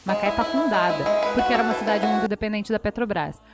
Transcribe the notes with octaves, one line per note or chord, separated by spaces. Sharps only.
G#3
E4
E4
E4
G#3
E4
G#3
B4
F#4
A4
E3
E3
F#4